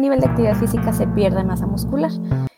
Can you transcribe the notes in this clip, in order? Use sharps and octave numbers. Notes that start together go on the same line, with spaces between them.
D3
C2 A#2 E3
G3 A#3
F3 A3
C3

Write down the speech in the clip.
nivel de actividad física, se pierde masa muscular.